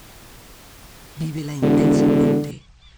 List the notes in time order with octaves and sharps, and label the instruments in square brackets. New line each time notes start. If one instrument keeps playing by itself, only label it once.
[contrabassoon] E1 [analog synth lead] D3